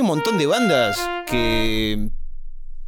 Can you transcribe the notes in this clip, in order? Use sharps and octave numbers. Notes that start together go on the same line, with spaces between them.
A#4
F5
F4
D#4